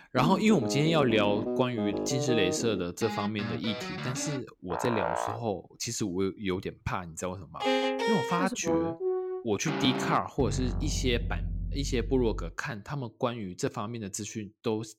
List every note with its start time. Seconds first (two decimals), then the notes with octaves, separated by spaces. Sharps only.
0.15 A1
0.48 A#1
0.61 G#2
0.83 F#1
1.08 G1
1.45 B2
1.77 G#2
1.92 G#1
2.10 D3
2.27 D#3
2.57 D1
3.02 G#3 G#4
3.39 A#2
3.64 B4 D#5
3.81 F#3
3.98 D2
4.16 C#4 D4
4.70 A#1
7.60 C4 G#4
7.99 A#4
8.64 E3
9.01 F#4
9.67 C#3 G3
10.40 F#1 E2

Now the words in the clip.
然后因为我们今天要聊关于近视雷射的这方面的议题，但是我在聊的时候，其实我有点怕，你知道为什么吗？因为我发觉，我去 d c a r 或者是一些版、一些部落格看，他们关于这方面的资讯都